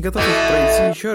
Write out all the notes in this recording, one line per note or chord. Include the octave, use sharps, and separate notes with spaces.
B2 E3 A3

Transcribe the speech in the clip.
готов их пройти еще